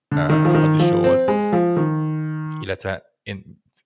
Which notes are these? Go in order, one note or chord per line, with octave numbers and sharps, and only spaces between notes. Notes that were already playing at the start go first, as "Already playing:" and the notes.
D3
D#3
F3
D#3
F3
C4
G#3
F3
D#3